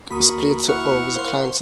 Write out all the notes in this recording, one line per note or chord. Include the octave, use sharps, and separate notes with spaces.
D2 A#3 F#4 A#4 B5 C#6 D#6
E4 F#5 C#6 F6
A#4 C5 F5 C6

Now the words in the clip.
split of the clients.